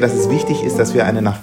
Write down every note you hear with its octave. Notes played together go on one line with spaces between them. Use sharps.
G3 G4
G3 A#4
A4
F#3
A2
C4
F#3 A#3
F#3
G3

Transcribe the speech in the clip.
dass es wichtig ist, dass wir eine nach